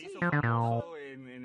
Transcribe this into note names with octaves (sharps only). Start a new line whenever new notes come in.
F3
D3
A#2